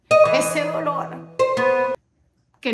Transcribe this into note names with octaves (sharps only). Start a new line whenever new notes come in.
D#5
E3
C5
B3